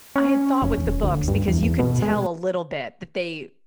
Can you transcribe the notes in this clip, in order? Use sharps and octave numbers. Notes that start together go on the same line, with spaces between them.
C#4
F1
E1
D2
G2
E2
E2
B2
G#3